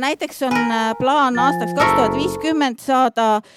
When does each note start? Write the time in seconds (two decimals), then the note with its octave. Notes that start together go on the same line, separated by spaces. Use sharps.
0.51 A#4 B4 G#5
1.35 F3 G#5 A6
1.80 F#1 A4 A#4 C5 E5 A5 C#6